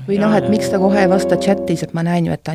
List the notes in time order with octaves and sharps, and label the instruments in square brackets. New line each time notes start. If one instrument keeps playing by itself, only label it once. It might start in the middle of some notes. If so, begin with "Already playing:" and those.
[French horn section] F2 G3 F4 C#5